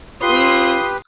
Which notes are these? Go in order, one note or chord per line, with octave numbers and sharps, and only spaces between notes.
F4 G4 B4 C6 D#6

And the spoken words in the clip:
mm,